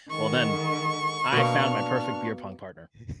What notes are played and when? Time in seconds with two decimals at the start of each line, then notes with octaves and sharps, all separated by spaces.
0.10 D3 D#3 G#3 C#6
1.32 B2 A#3 D4 F6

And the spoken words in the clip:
well then I found my perfect beer pong partner.